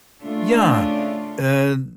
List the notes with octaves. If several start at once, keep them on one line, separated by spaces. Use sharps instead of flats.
C#3 A3 D4 F4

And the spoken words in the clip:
Ja, äh,